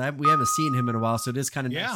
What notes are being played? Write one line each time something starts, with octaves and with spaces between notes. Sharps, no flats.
D#6